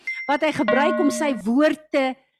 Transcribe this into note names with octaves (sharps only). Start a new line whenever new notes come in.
C7
A#3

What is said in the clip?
wat hy gebruik om sy woord te